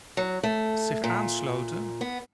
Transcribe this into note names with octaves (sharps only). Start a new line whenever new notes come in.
F#3
A3
A#2
B3